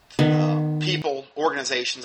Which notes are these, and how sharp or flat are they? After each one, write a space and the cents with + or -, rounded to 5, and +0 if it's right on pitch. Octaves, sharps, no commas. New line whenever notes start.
D#3 -30 B3 +0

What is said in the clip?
uh, people, organizations.